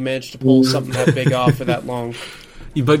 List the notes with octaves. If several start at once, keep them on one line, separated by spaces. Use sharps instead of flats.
C3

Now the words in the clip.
managed to pull something that big off for that long. But